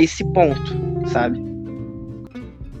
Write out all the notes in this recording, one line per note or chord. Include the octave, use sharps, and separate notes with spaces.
D2 C#3 E3 G4
D2 C#3 E3 F#4
F4
F4
F#4
C#2 B2 G#3 C#4 E4